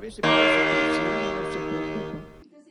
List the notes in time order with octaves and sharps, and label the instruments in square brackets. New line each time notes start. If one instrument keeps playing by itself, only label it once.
[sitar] D#2 A#3